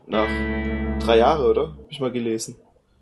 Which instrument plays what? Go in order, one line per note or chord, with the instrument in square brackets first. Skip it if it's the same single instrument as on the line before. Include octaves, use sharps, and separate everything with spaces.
[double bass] C#2 [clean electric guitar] A3 E4